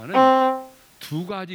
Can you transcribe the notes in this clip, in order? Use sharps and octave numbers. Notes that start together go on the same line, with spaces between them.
C4